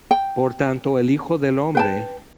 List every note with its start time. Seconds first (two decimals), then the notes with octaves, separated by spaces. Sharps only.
0.11 G5
1.75 B4 G5 A5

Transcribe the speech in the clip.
por tanto, el Hijo del Hombre